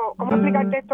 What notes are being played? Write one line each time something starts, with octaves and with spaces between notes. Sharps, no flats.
A3
G3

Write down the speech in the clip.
¿cómo explicarte esto?